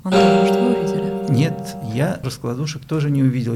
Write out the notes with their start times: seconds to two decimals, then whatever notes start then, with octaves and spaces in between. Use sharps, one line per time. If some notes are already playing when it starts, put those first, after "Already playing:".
0.12 F#3 G3 A#3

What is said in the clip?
Антон, может, вы увидели? Нет, я раскладушек тоже не увидел.